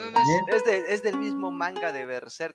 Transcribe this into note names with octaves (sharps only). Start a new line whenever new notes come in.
A#5
B4
C#4
G#4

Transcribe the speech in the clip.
dónde es? Es, de, es del mismo manga de Berserk,